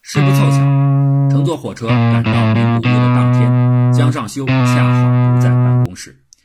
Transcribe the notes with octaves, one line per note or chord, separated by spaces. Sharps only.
D3
C#3
B2
A#2
A2
A#2
A2
A#2
B2
C3
B2